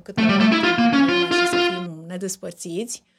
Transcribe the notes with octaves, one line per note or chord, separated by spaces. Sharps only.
A3
G3
A3
E4
F4
A#3
C#4
F4
F4
F4